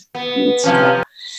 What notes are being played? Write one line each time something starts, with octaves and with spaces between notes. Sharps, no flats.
B3
C3 F3 C#4